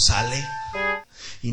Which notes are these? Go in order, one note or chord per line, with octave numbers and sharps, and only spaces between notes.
A5 G6
G3 G#4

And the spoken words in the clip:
sale y